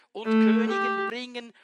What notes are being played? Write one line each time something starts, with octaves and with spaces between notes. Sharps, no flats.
A3
G4